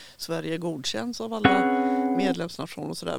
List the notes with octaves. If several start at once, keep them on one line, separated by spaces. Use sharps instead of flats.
C4 C#4 G#4 B4 C#5 F#5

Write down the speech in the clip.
Sverige godkänns av alla medlemsnationer och sådär.